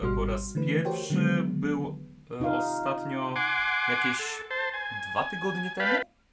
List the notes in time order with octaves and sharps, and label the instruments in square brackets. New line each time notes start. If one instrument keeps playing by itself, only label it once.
[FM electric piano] G#1 B2 G3 F#4 C6 F6
D3 E3 A3 B4
F#4 G4 A#4 C5 C#5 G5
D3 D#3 F#3 G#3 B3
[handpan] C3 D#4 F4 F5
[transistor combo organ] F#5 G#5 C6 D6
A4
C5 A5
G#5
B4 F5 G5 A5 B5